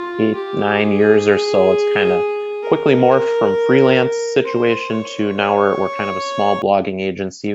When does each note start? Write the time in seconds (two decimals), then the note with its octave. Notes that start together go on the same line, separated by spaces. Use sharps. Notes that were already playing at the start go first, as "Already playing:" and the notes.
Already playing: F4
0.35 G4
0.81 G#4
2.63 A#4
4.45 C5
4.90 C#5
5.36 C#5